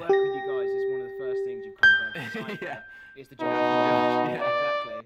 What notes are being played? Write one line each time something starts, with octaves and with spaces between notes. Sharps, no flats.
G4 A#6
G6
B2 D#4
D5